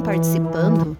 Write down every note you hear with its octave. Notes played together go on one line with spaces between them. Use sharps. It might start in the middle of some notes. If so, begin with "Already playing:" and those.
Already playing: E3
E3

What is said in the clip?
participando,